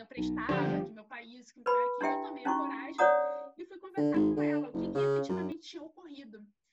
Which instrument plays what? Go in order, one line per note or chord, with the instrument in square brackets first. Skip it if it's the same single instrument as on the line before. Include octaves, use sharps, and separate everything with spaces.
[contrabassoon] B1
[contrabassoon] F#2 [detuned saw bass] D3 [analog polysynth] F3 G4
[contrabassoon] G1
[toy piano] B4 B5
D4 E4 G4 E5 G5
C#4 D#4 E4 F#4 C#6
C#5 D5 F#5 A#5 D#6
[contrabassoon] D3
G#1
D3
F#1
C#3
F#2